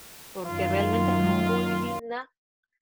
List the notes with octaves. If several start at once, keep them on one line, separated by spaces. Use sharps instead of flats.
F#2 D#3 F#3 F4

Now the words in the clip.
porque realmente es muy linda,